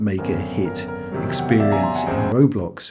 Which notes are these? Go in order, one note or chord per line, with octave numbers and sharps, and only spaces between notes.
G#1 F#2 D3 F#3 B3 A#4
A#4
A#4
E2 C3 D#3 F#3
G5
F#5
F5
D5 E5
G#5 A#5
A#5 C6
F#5 G#5
F#1 E2 B2 G#3 C4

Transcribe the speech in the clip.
make a hit experience in Roblox